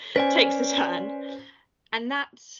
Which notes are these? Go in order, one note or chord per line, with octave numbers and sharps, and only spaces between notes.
C#4 B4 C5 D5 G#5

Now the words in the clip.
takes a turn. And that